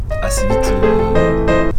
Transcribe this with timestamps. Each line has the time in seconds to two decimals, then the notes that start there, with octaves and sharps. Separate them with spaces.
0.11 D#5
0.24 C#5
0.37 C5
0.50 C4 A4
0.67 A4
0.82 A3 G#4 C5
0.99 A4
1.15 E3 C5 D#5
1.48 E3 C5 D#5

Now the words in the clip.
assez vite euh,